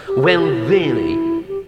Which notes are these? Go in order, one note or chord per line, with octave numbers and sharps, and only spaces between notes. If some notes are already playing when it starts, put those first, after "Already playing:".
G4
A4
G4
E4
F4
E4
G4